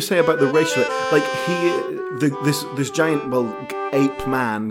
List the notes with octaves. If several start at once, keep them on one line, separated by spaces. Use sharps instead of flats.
B3 B4
C4
E4 B4
D4
C4 A4
A4
G4
F#4
F#4
B3 G4
G4
A4
G4
A3
D4
G4
G4
G4